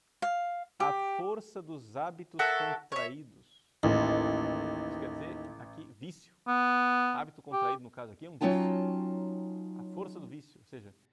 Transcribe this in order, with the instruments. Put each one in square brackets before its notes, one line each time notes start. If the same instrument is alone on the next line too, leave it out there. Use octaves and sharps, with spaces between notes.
[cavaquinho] F5
G4
[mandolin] F#4 A4 A#4 E5
C#5 E5
[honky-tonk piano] A1 [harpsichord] D#2
[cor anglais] B3
G4
[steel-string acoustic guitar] F#3 C#4 D#4 F4 G5 A5